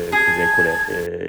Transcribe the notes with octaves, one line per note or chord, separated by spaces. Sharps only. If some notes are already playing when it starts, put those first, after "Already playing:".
G#4 A5 G#6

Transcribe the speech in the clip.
Kuzey Kore